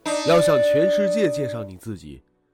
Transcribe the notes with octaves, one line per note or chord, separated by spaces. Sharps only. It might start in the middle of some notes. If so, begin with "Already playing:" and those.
D4 D#4